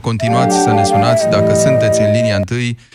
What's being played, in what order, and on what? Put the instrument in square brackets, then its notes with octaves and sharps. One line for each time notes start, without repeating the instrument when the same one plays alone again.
[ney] E5
[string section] F#3 A3 D4 G4 [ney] F5
[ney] G5
F#5
F5
F5
E5
[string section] A2 E3 G3 [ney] D#5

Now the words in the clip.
Continuați să ne sunați dacă sunteți în linia întâi